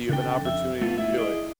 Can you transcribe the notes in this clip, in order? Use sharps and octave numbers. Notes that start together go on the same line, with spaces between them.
C#3 D4 A4 G5
F2 E5
A3 B3 F4
E4 E5
E4 G#4 D5 D#5